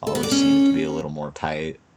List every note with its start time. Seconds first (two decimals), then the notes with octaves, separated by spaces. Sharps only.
0.07 A4
0.15 B3
0.23 D5
0.31 C#4